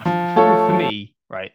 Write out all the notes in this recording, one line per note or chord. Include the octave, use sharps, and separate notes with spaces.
F3
A3 F4 A4 C#5
F3